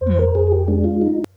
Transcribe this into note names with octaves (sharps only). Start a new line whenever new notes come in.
F2 C5
A#4
F2 G#4
G4
G#3 D4
F4
D#4